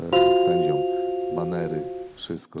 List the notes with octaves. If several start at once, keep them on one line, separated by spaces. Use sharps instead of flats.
F4 F#4 C5 F5 F7